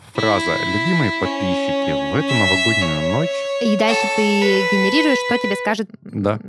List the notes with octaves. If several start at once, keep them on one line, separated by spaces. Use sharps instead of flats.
E4
C#4
E5
C#5
A4
B4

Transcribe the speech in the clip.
фраза «Любимые подписчики, в эту новогоднюю ночь...» И дальше ты генерируешь, что тебе скажет Да.